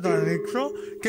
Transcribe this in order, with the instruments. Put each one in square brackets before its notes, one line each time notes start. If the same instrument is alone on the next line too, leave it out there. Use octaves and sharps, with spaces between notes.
[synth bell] G#3 E4 F4 G4 G#4